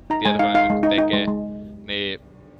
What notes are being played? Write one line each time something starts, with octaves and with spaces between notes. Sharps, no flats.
D#4 A#5
G#3 G#5
D#4 F5
D#4 F5
G#3
D#4
D#4
G#3
G#3